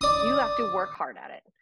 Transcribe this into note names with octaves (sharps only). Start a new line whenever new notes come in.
D5 D#6